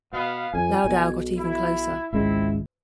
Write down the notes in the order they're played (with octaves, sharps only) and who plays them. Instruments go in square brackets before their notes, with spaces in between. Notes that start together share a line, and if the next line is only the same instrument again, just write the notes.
[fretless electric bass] B2 [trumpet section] B3 F5
[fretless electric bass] F2 [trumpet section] G#5
[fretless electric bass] B1 B2
[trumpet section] E4
[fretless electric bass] G#1 C#2 G#3 [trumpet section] C4 E4 E5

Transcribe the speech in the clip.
Lao Dao got even closer.